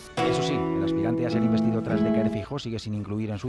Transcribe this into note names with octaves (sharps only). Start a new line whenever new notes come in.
E3 C#4 F#4
A#2 A3
G#3 A3 E4